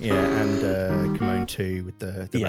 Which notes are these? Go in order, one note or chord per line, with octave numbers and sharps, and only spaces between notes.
C#4 E4 G4 G#4 C#5
D#3 G3
A#3 F#4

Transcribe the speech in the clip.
Yeah, and uh, Kimon 2 with the, the Yeah.